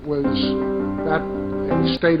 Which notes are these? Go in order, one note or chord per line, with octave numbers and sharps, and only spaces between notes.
G2 C4
G3
G3
G2
G3
G3
G2
G3
E2 C4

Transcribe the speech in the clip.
was that a state